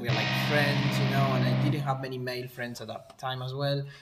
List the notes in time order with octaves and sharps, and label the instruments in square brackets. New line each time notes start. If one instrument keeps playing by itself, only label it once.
[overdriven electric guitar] C2 D#4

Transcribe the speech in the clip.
we were like friends, you know. And I didn't have many male friends at that time as well,